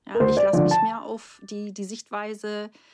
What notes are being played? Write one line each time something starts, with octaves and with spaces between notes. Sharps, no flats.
A#4
D2 C5
D5
D3 F3 D5
A5